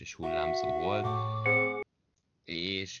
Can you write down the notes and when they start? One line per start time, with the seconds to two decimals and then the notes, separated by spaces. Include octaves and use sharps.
0.23 F#4 E5
1.03 A2 C#6 D6
1.46 C4 G#4 F#5